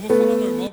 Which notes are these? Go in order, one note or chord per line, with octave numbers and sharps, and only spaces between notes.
A3 B3